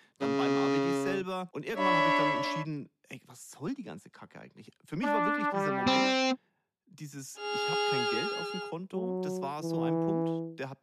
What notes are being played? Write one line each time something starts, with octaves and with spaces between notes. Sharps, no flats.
C#3
D4 C#5 E5 B5
D4
G3
C4
G#4 F6
F#3
E3